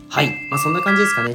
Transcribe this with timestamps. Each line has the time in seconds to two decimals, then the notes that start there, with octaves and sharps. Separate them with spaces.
0.18 C7 E7
0.52 D6
0.86 F6 G#6 B6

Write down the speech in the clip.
はい。まあ、そんな感じですかね。